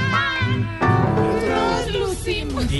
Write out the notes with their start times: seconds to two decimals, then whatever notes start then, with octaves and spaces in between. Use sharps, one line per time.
0.13 C#6 E6 F6 A#6
0.36 D7
0.81 F2 C3 F#4 D6 A6
1.03 G#1 E4
1.17 G#1 A2 A3 E4
1.46 C4 F4 G5